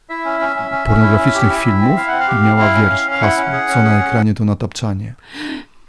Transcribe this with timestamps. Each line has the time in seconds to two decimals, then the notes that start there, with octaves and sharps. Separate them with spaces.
0.10 E4 E5
0.25 C#4
0.40 C#4
0.56 C#4
0.71 C#4
0.88 C#4
1.03 E4
1.18 C#4
1.34 G4
1.49 E4
1.66 E4
1.81 C4
1.97 E4 F5
2.08 C4 F#5
2.20 F5
2.28 G4
2.43 C4
2.59 E4
2.75 C#4
2.91 C#4
3.06 C#4
3.11 F5
3.21 E4 F#5
3.37 C#4
3.53 G#4
3.68 C#4
3.84 G#4
3.99 C#4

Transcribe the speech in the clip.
pornograficznych filmów i miała wiersz, hasło, co na ekranie to natapczanie.